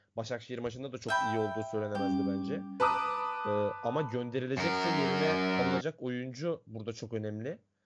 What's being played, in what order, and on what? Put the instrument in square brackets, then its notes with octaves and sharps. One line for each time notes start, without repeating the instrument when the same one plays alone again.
[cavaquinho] E5 G5 B5
[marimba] G3 C#4 [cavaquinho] G4
[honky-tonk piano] B4 A5 A#5 D6 D#6 F#6
[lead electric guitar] F#2 A#4